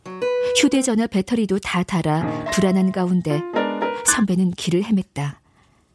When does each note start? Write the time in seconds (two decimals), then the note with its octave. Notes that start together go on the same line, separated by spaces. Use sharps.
0.06 F#3
0.22 B4
0.73 C4
2.21 A#1 D#3
2.46 E5 C6 A#6
3.30 F4
3.53 G#3 B3 D4 A#4 D5
3.82 A#4 B4
4.08 C6 D6 F#6 G#6 A6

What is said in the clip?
휴대전화 배터리도 다 닳아 불안한 가운데 선배는 길을 헤맸다.